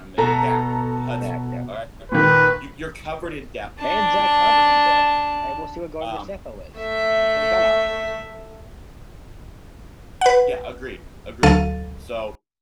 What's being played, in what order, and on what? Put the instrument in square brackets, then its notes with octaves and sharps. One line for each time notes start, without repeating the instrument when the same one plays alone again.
[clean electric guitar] B2 [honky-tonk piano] A4 A#5
[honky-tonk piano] A#2 D#3 [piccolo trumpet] B4
[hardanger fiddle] D4 A5
A3 E5
[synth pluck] B4 F#5
D2 F#3 A4 F5 A6 D#7